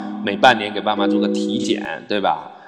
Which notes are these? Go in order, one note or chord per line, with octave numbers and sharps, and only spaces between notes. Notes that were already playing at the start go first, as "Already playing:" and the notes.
Already playing: G#3 B3 D#4
G#3 D#4 F#4 B4